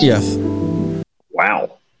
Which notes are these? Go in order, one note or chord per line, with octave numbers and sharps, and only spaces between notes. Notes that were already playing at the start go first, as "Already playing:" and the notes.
Already playing: F3 A3
G2
A3
E4
E3
G3